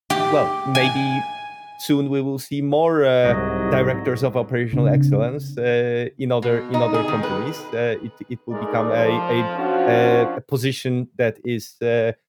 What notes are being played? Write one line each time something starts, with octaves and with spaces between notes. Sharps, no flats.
G4
G#5
C2 G#2 F#3 D#5
C#3 C4 D4
B2
D#4
G#4
D#3
B4
G#3 A3 D#4 A#4 D5
F2 F3
F3 C#4 D4 F4 F#4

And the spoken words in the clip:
well, maybe soon we will see more uh, directors of operational excellence uh, in other in other companies. Uh, it it will become a a, a position that is uh,